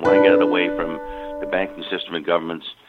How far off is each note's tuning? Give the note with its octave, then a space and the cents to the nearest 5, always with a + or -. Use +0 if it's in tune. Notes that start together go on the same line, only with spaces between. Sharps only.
D4 +0 B4 +0